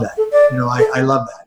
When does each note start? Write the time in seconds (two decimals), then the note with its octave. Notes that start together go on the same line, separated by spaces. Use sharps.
0.18 A4
0.32 D5
0.79 A4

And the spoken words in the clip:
that you know, I, I love that.